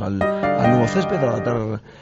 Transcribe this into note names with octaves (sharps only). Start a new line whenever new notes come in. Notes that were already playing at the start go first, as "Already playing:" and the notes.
G3 D#5
D3 D5 F5
G2 D#5 G5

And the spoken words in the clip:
al, al nuevo césped, adaptar